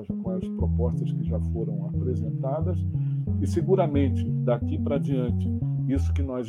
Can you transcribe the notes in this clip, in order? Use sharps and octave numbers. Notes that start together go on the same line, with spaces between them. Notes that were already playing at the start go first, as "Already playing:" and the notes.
G#3
F#3
G#3
E2 E3
C#3
E2
C#3
F#2 D#3
C#3
F#2
C#3
F#2 G#3
C#3
F#2 A#3
G#3
A#3
C#3
F#2 B3
A#3
C#3 E3
D#3
F#2 F#3
A#3
C#3 C#4
C#4
E2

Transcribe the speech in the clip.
as, com as propostas que já foram apresentadas. E seguramente, daqui para diante, isso que nós